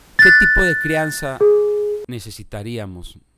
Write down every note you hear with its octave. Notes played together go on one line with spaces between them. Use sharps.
F#6 A6
G#4